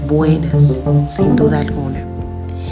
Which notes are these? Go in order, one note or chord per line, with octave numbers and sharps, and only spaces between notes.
E3
D3
C3
D3
G3
B3
A3